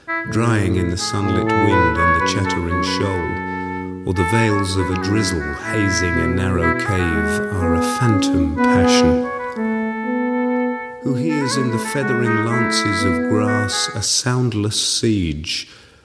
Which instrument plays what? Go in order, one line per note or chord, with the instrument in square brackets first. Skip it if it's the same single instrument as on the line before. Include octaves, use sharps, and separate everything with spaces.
[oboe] E4
[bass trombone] A2
[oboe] E4
G#4
[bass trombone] A2 [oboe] G#4
[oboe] A4
B4
C#5
[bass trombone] F#2 [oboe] B4
[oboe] A4
[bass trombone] F#2 [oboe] C#5
[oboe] B4
A4
[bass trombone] F#2
[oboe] A4
A4
C#5
[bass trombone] F#2
[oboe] B4
G#4
F#4
E4
F#4
[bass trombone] A2 [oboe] E4
[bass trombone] B2
[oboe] E4
E4
G#4
F#4
[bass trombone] G#3
[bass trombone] B3 [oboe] G#4
[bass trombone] C#4
[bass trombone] B3 [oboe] B4
[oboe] G#4
C#5
B4
[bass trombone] A3 [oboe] A4
[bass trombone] B3
B3
[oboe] A4
B4
[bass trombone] A3 [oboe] C#5
[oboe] B4
A4
[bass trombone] G#3 [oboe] F#4
[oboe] D#4
[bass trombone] A3 [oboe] E4
[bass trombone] B3
[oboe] F#4
G#4